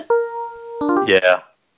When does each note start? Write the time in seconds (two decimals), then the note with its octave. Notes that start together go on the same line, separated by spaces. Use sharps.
0.10 A#4
0.81 D4
0.89 F4
0.97 G4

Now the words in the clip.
Yeah.